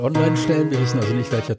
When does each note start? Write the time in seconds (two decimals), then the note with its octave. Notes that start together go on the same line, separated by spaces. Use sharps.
0.15 B2 D#3 D#4
0.44 C#3
0.73 B2 D#3
1.02 C#3 E3
1.31 D#3 G3